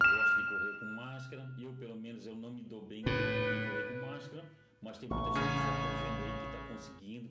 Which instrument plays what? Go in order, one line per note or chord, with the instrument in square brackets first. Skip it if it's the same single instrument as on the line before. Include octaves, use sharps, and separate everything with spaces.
[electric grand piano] F6 E7
[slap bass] A2 [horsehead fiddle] B4
[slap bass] A1 [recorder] C#6
[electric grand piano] C#3 [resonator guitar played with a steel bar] C#4